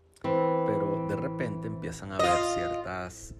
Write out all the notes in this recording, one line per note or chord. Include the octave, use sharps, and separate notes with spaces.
E3 C4
F4 D#5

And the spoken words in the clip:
Pero de repente empiezan a haber ciertas,